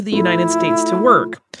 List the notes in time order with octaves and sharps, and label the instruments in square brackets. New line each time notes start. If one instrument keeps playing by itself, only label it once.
[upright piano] A2 F3 A3 [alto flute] E4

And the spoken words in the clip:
the United States to work,